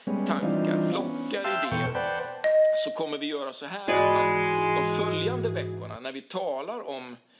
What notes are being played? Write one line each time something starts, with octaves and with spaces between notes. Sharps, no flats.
G3 G#3 B3 C#4
E3 G3 C4 D4 D#4 F4
B3 C#4
E5 F5 G5 A5 C6 E6
E2 B2 A4 G5 C#6
B4 C5 D5 F#5 G5 A5
D#5
G#2 E3 G#3 F#4 G#4 B4 D5